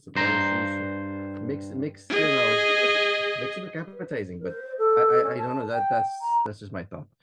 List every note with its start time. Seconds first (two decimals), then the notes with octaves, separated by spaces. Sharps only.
0.16 G2 C5 A#5
2.10 G#4 D#5
4.46 C5
4.79 A4
5.23 C#4
5.38 A5
5.74 G5
6.21 A#5